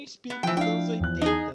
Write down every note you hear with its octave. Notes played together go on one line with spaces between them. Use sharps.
B3
E3 F3 G5
D4 E4 F5 G5
E2 F#6
D#4 G#4